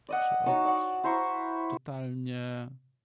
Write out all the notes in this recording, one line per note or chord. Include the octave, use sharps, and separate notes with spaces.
D5 D#5 F#5
D#4 F#4 C#5 A5
D5 F#5
E4 C5 A#5 C#6